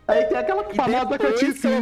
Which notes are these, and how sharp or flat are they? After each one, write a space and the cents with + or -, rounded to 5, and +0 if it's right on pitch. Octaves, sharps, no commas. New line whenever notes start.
D#5 +15